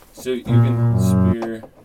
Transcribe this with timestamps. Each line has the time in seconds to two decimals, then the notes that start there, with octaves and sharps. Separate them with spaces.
0.47 A#2
0.94 F#2